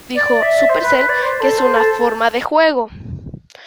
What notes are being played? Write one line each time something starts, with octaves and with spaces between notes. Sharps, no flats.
D5
E5
C5
B4
B4
D5
C5
A4
C5
A4